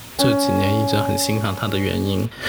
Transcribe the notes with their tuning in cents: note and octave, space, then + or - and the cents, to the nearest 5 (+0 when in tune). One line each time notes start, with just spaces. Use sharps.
C#4 +15